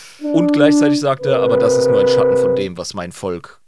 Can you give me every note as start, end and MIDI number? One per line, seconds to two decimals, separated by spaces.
0.22 0.99 62
1.21 2.64 48
1.21 2.64 70
1.21 2.64 71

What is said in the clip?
Und gleichzeitig sagt er, aber das ist nur ein Schatten von dem, was mein Volk